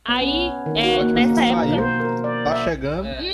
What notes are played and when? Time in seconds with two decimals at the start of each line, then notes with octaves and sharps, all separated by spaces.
0.08 B3
0.21 C#4
0.66 D#3
0.84 F#4
1.00 A#3
1.16 A#3
1.37 F3
1.63 B2
1.78 C5
2.00 A#4
2.24 D5
2.52 E5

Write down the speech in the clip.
Aí, é, Só, tipo nessa assim, época. saiu, tá chegando, É.